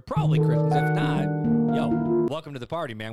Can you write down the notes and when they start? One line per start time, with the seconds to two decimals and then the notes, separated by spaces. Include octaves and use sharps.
0.17 D#3
0.37 A4
0.52 D5
0.71 F#5
1.02 D4
1.16 G3
1.44 A#3
1.69 F5
1.91 E4
2.06 F4